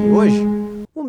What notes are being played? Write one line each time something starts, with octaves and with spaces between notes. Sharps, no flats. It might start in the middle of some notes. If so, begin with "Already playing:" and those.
Already playing: G#3